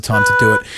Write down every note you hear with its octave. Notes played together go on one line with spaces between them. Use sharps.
B4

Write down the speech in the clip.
time to do it.